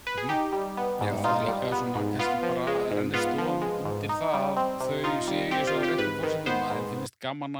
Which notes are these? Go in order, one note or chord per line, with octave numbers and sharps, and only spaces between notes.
B4
G#4
D#4 G4
G3
B3
G#2
D#4 F4
G3
B3
G#2
B3 F4
F3
G#3
G#2
B3 F4
F3
G#3
G#2
D#4
G3
C4
C3
D#4 F4
G3
C4 G4
F4
C3
G4
G#2 B4
D#3
B3 C5
G#2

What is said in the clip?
Bara fínt. Já, það er líka svona kannski bara rennir stóðum undir það að þau séu svo á réttum forsendum að þeim finnist gaman